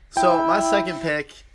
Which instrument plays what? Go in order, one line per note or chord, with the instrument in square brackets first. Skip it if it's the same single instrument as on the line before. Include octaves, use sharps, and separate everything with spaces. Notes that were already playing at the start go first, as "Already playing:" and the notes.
[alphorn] E4 [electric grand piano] G5